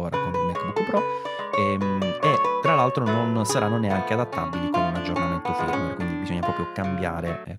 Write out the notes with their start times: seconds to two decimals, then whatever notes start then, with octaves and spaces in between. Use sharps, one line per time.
0.13 C#3 B4
0.34 B4
0.55 G#3 C#5
0.76 A4
0.97 C#3 B4
1.25 D5
1.39 G#3
1.53 C#5
1.81 B2 B4
2.02 D5
2.22 F#3 A3 C#5
2.34 C#5
2.44 B4
2.64 B2 C#5
3.06 F#3 A3 B4
3.49 C#3 G#4
3.90 F3 A3 B3
4.32 C#3 C#4
4.53 D4
4.74 F3 A3 F4
4.95 D4
5.16 A2 C#4
5.45 B3
5.59 F3 G#3
5.68 B3
5.73 C#4
6.00 A2 D4
6.43 F3 G#3 F4
6.84 C#3
7.26 F#3 A3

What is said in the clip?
ora con il MacBook Pro e, ehm, e tra l'altro non saranno neanche adattabili con un aggiornamento firmware, quindi bisogna proprio cambiare eh,